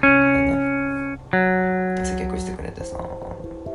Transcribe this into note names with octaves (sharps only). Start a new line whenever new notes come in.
C#4
F#3